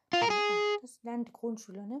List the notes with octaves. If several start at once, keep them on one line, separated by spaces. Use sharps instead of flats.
F4
A#4
G#4